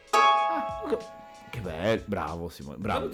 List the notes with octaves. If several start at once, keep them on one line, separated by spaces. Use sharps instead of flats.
C#5 E5 G#5 D#6